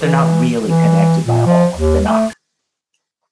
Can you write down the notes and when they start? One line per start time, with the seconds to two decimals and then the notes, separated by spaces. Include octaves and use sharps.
0.03 E3
0.66 E3
1.25 A#2
1.46 F3
1.76 D#2
2.07 A3